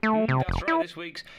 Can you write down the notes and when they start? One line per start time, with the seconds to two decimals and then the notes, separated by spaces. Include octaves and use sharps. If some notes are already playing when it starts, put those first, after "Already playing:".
0.03 A3
0.28 C3
0.48 F1
0.68 E4